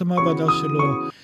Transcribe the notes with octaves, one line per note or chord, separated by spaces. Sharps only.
C#3 E3 B3 F#4 C#5 C#6
D#6
C#3 E3 B3 F#4 C#5 C#6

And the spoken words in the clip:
המעבדה שלו,